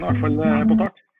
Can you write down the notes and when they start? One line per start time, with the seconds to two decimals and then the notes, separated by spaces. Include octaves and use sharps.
0.09 G#2 B3
0.45 A3
0.61 A3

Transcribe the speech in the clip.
nå i hvert fall eh, på start.